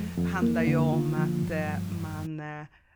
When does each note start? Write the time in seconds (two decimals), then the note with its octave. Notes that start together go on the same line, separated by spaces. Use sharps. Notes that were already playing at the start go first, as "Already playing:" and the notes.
Already playing: F2
0.18 F2
0.42 A#3
0.67 D3
0.92 F4
1.17 F3
1.42 G2
1.67 G2
1.92 F2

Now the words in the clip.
handlar ju om att eh, man, eh,